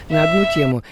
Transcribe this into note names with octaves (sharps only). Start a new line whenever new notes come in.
E5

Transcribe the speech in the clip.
на одну тему.